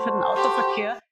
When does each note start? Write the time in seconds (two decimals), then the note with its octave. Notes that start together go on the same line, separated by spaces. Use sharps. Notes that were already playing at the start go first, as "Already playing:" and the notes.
Already playing: F#4 A4 C5
0.36 G4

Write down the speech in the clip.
für den Autoverkehr.